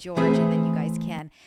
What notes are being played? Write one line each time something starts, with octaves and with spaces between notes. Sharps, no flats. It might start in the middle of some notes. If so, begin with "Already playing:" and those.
E3 A3 C4 G#4 B4 E5